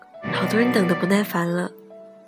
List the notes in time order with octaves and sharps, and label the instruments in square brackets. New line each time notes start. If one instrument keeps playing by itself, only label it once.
[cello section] B2 D#3 F#3 [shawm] D5